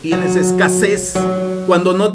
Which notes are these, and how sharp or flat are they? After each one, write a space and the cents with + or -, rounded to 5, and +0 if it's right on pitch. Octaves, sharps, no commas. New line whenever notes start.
F#3 -20
F#3 +5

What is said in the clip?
tienes escasez, cuando no